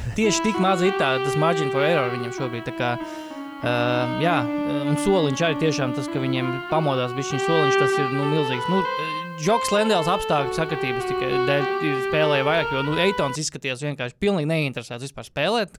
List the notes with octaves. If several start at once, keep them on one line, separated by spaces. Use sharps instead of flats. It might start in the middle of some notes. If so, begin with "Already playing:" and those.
E4
F#4
G4
G4
F#4
E4
E4
D#4
C#4
D4
D#4
D4
D4
C#4
D4
E4
F4
F#4
G4
G4
A4
B4
C5
C5
A4
F#4
G4
F#4
F#4
G4
A4
A#4
B4